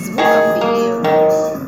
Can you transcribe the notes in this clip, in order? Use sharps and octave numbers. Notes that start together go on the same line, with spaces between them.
D#3 G#4
A#3
D#3